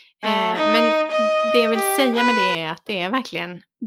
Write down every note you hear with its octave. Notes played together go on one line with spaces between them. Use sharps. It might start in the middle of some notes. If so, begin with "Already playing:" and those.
A3
D#4
D#5
G4
B4